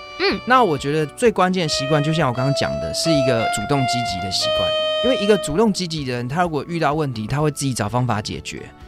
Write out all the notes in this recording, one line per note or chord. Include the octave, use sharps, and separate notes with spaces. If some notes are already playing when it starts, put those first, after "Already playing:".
Already playing: D5
D#5
E5
E5
F5
F5
D#5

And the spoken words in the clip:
嗯，那我觉得最关键的习惯，就像我刚刚讲的，是一个主动积极的习惯。因为一个主动积极的人，他如果遇到问题，他会自己找方法解决。